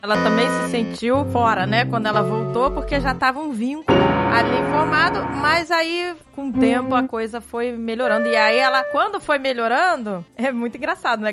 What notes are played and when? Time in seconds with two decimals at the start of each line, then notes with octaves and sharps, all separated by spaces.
0.15 F2 B4 D#5
1.14 F1 G2 C4
1.43 C2
1.63 C3
2.13 C#3 F#3 A4 E5 D#6
2.66 F#1
2.92 F1
3.88 A#1 E2 C#3 F#3 G#3 F7
6.54 C4
8.02 D5